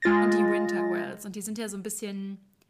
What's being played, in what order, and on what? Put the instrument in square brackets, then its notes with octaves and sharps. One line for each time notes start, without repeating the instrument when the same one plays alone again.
[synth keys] G#3 F4 A6 A#6